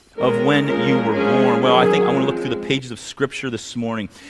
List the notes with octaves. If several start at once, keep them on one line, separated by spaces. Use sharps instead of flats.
D#3 G#3 C#4 A#4
F3 G#3 C#4 A#4
F3 G#3 C#4 G#4
D#3 F#3 C#4 G#4
F3 G#3 C4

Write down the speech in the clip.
of when you were born. Well, I think I want to look through the pages of Scripture this morning